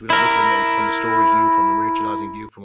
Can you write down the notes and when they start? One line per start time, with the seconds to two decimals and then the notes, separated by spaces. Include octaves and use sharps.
0.10 E4 A#4